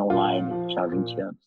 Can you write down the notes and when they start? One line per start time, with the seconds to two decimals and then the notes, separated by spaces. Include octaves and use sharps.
0.10 A#2 F4
0.51 F3
0.92 A#2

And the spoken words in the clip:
online já há 20 anos.